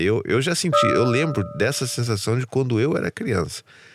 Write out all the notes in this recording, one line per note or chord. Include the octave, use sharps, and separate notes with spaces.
D5 D#6 E6